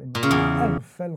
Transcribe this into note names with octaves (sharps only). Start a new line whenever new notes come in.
A#2
C#3
E2